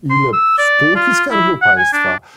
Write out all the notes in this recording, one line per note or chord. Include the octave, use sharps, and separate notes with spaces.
C6
E6
D5
F4
E4
F#5
G#5
D4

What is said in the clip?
ile spółki Skarbu Państwa,